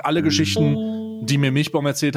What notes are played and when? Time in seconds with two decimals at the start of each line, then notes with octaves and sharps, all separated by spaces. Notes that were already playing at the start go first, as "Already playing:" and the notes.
0.18 G2
0.56 A3